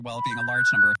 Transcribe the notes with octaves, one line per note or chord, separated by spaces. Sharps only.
B5
G6
F#6
F#6